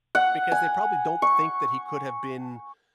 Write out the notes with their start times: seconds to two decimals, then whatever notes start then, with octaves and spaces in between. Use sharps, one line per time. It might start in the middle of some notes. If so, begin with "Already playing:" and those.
0.15 F#5
0.52 G#5
1.22 C#6